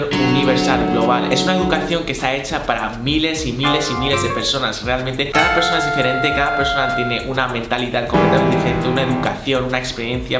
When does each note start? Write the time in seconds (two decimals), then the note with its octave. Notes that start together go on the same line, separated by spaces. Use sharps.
0.13 D3 F#3
3.30 D#3
3.63 G#4 C5 D5 F5 F#5 C6
4.12 G1 F3 C5 D6 E6 C7
4.30 C#5
5.35 A4 F5 F#5
8.14 G#2 D#3 E3 G3